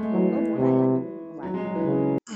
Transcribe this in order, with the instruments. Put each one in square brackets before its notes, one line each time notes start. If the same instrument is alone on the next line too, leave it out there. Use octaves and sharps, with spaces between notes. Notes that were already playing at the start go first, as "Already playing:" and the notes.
Already playing: [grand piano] G#3 A3
[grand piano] E3 [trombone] F#3
[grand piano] E3
[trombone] C3 [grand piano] E3
[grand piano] F#3
G#3
F#3
E3
[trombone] C#3